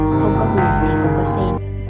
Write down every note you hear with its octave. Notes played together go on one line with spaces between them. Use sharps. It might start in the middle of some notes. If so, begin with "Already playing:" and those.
Already playing: D#3
C3
C#2
C#2
D#3
C#3
D#2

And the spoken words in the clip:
không có bùn thì không có sen.